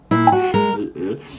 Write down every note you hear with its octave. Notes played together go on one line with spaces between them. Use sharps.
A#2 E4
F#4
G#3 A#4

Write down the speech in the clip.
はい、えー、